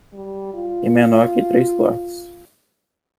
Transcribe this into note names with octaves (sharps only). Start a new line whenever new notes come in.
G3
F4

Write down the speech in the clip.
E menor que 3 quartos.